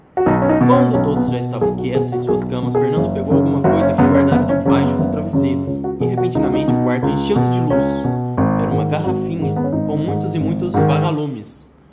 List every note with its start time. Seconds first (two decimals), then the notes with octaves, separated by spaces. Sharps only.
0.17 F#4
0.26 B1 D#4
0.42 C#4
0.49 D#4
0.61 B2
0.71 C#4
0.93 B1 C#4
1.16 B3
1.27 B2
1.61 B1 G#4
1.79 F#4
1.95 B2 G#4
2.12 F#4
2.24 F#4
2.29 B1 G#4
2.63 B2
2.75 G#4
2.97 F#1
3.30 F#2 C#3
3.64 F#1 F#4
3.81 C#4
3.98 F#2 C#3 B3
4.15 C#4
4.31 F#1 B3
4.49 C#4
4.65 F#2 C#3 C#4
4.83 B3
4.99 F#1
5.33 F#2 C#3
5.67 C#2 C#4
5.84 F#4
6.00 B2 G#4
6.17 F#4
6.35 C#2 D#4
6.44 F#4
6.54 D#4
6.68 B2
7.02 C#2
7.36 B2
7.70 C#2 C#4
8.04 B2
8.37 G#1
8.71 G#2 D#3
9.04 G#1 F#4
9.39 G#2 D#3
9.56 B3
9.64 C#4
9.73 G#1 D#4
10.07 G#2 D#3
10.40 G#1
10.74 G#2 D#3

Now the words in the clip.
Quando todos já estavam quietos em suas camas, Fernando pegou alguma coisa que guardara debaixo do travesseiro e repentinamente o quarto encheu-se de luz. Era uma garrafinha com muitos e muitos vagalumes.